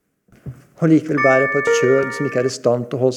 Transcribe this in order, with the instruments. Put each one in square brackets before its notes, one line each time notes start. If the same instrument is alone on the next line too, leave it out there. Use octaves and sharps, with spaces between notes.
[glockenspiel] D6 A6 C#7
[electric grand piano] A#4